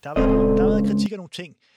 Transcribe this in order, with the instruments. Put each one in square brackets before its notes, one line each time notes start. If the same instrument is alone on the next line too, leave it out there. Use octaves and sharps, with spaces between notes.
[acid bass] D#1 [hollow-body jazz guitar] C#2 C4 D#5 [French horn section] A4